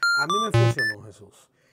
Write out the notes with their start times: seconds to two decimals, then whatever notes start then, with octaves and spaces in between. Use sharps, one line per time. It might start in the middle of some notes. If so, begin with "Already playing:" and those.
0.03 F6
0.30 D6
0.54 A#2
0.79 A6